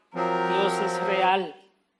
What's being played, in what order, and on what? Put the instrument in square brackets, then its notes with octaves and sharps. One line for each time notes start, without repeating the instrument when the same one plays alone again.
[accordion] F3 F#3 C4 [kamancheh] A#4